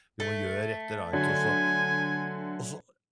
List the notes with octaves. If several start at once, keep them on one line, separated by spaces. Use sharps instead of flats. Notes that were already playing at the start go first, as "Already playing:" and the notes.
A3
D3 F#3 G#5